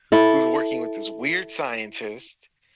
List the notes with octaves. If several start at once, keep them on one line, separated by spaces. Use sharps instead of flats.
E4 A4